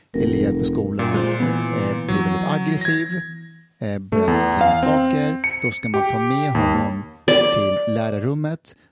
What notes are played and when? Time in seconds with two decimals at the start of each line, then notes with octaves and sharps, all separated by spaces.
0.14 F1 A#4
0.99 A#2
1.14 G#3 F4 C5
1.40 E3 B3
2.08 F#3
2.81 G#6 A#6
4.12 A3
4.28 E2
4.61 F5
4.83 C4
5.44 C#7
5.94 G4
6.55 D#2
7.28 D5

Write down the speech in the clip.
elev på skolan eh, blir väldigt aggressiv, eh, börjar slänga saker, då ska man ta med honom till lärarrummet